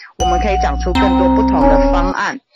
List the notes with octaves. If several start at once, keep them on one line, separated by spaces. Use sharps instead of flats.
A#1 F#5
C2 C4 A#5
D#1 C#4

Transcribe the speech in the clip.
我们可以讲出更多不同的方案。